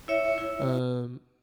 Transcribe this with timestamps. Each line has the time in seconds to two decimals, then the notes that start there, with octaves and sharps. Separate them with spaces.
0.08 E4 C#5 E5
0.38 E4